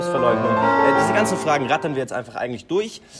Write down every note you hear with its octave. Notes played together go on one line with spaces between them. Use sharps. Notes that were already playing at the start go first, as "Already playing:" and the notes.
Already playing: F3
C6
A2 C#5 C#6
C5 C6
A5
C#4 A#4 A#5
A4 A5
A2 G4 G5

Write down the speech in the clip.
Selbstverleugnung. Äh, diese ganzen Fragen rattern wir jetzt einfach eigentlich durch.